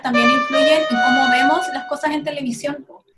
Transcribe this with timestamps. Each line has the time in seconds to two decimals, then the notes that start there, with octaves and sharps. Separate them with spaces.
0.14 D5
0.53 D#5
0.92 F#5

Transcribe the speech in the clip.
también influyen en cómo vemos las cosas en televisión,